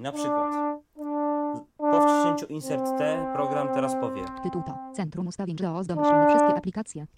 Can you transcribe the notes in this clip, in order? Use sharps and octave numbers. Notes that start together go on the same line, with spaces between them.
D4
D4
D4
C4
D4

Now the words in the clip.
Na przykład po wciśnięciu Insert T program teraz powie Tytuł to. Centrum ustawień JAWS domyślny wszystkie aplikacje.